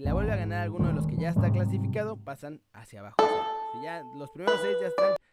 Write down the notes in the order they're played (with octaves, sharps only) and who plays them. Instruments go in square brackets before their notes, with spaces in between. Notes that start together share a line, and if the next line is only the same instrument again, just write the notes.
[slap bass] A1 F2
G#2
D#1 D#3 G#3 A3
E3
G#2 C3 F#3 G3
[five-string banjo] A4
B4
D5